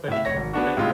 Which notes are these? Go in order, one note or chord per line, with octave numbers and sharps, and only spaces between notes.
A2 E5
F1 C#5 A#6
G#1
B3 D4 F#4
A2 C3 G#3 F4